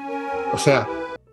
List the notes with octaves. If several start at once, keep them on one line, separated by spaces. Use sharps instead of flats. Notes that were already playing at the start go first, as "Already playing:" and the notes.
Already playing: C#4 G#5
A#4
C4
G4
E4
B4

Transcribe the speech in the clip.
O sea,